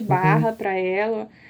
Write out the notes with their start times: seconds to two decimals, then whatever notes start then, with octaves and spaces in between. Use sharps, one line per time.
0.09 C#3
0.23 D#3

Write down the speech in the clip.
barra para ela,